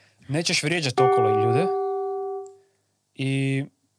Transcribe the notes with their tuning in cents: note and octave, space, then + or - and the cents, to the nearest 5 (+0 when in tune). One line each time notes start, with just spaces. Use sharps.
G4 +0 F#5 +10 D6 -25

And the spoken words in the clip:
nećeš vrijeđati okolo ljude, i,